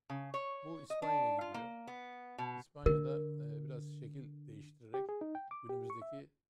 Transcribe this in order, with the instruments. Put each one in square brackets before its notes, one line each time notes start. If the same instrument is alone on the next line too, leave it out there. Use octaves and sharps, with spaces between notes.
[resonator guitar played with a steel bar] C#3
C#5
D#5
D4
F4
A#3
B3
B2
[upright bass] D3 [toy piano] A#4
[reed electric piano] G4
G#4
D#4
G5
D6
G4
C#6
E5